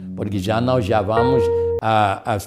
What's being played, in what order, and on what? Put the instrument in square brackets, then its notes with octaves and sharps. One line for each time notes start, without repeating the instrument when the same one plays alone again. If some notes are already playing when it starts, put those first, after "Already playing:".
Already playing: [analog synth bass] F#2
[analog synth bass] F2 [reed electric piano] A#4